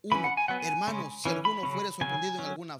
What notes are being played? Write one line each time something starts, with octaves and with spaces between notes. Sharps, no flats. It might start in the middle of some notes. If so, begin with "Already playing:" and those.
E3 C#4 B5
F#5
G#5
F#3 B3 F#5
G#5
C#3 G#3 C#4
E3 C#4
B5
C#3 F#3 C#4
C#3 F#3 C#4 G#5
F#3 C#4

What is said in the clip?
1. Hermanos, si alguno fuere sorprendido en alguna